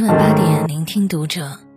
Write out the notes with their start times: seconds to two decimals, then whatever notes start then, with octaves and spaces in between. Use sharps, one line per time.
0.08 G#2 D#3 F#3 A3 C#4 A5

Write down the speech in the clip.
每晚八点，聆听读者。